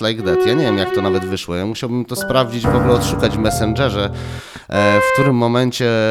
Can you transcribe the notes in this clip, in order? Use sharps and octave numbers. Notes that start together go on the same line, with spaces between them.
F#4
G3 F#6
G1 C#2 G2 E3 A#3 B4
E1 F5
C5